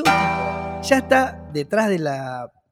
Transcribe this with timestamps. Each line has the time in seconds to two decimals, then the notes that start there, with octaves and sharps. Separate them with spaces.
0.05 E2 G3 G5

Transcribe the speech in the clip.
un tipo ya está detrás de la,